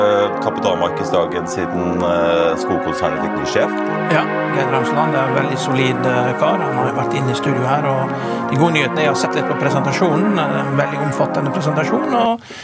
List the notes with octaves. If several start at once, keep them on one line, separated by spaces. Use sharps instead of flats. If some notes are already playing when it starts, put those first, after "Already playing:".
Already playing: A#3 F4 C5
D#3 A#3 C#4 G#4
F3 C4 F#4
F#3 A#3 D#4
C4 F#4 C#5
G#3 D#4 F#4
D#3 G#3 D#4 F#4 C5
D#3 A#3 D#4 F#4 A#4
C3 D#3 F#3 C4 F#4
G#3 D#4 F#4 A#4
A#2 G#3 C#4 F4 G#4
C3 F3 G#3 C#4
A#2 F3 A#3 F4
F#3 C4 F#4 A#4
C#3 F3 G#3 D#4
C#3 G#3 C#4
C#3 F3 C4 D#4
G#3 C4 F#4 C#5